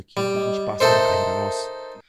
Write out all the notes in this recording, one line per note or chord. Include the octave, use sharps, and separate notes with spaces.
G3
D#5
D#4 A4 A#4 C5 E5 A5